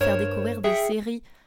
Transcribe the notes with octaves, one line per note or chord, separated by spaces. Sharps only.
G2 A#4 C5 C#5 E7
G#4 E5 G5 C#7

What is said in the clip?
faire découvrir des séries